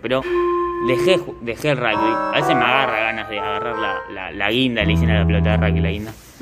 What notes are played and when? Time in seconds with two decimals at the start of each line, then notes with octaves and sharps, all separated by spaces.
0.23 F4
1.92 G3 D#4 C#5 E6
2.40 E4 F#4 G4 B4
2.63 A3 D#5
2.88 D#5 G5
3.36 A4
3.72 A#4 C5
4.81 E2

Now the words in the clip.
Pero dejé, dejé el rugby. A veces me agarra ganas de agarrar la, la, la guinda, le dicen a la pelota de rugby la guinda.